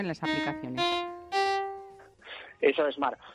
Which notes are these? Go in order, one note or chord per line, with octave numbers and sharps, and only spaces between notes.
D#4
F4
G4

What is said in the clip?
en las aplicaciones. Eso es, Mar.